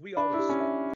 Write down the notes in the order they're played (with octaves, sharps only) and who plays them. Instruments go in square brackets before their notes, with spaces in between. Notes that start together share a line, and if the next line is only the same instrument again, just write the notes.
[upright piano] D4 [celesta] B5
[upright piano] E4
[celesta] G4
[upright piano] C#4
[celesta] E5